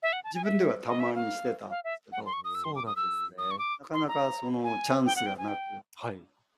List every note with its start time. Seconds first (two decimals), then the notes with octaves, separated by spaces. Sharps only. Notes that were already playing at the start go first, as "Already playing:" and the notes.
0.02 E5
0.13 F#5
0.24 A5
0.35 G#5
0.44 E5
0.87 D#5
1.00 E5
1.15 F5
1.70 F5
1.84 E5
2.12 F#5
2.26 C6
2.33 C#6
2.44 D#6
2.55 E6
2.64 C6
2.76 D6
2.86 D#6
2.96 E6
3.38 D#6
3.51 C#6
3.59 D6
3.93 C6
4.08 A#5
4.64 G#5
5.06 G5
5.16 F#5
5.26 G5
5.38 G#5
5.48 G5